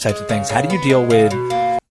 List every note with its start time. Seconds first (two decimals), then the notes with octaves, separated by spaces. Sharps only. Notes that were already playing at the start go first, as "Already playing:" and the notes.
0.09 G#3
0.29 C#3
0.49 C#3
0.70 B3
0.90 G#3
1.10 C#3
1.31 B2
1.50 A#3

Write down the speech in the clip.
types of things, how do you deal with